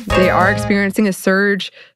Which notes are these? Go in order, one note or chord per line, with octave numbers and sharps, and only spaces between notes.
A2 G#3 C5 C#5 D#5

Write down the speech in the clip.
They are experiencing a surge